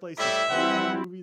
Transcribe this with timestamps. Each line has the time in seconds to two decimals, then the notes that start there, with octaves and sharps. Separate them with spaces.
0.18 A2 G3 E4 E5
0.50 E3 G3 C4 E4 F#5